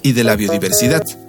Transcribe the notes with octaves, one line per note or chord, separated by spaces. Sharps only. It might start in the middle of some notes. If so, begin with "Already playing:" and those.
G#3
E3
G#3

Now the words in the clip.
y de la biodiversidad